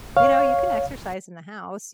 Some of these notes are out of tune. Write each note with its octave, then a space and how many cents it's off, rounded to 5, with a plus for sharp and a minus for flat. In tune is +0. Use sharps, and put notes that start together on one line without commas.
C#5 +0 F5 +5 C#6 +0